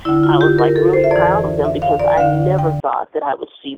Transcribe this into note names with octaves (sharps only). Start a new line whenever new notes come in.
D2 D3 E4
F4
G4
A#4
A4
C5
E5
F2 E3 D5
E5
F5
D5
D2 D3 F5
G5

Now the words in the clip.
I was like really proud of them because I never thought that I would see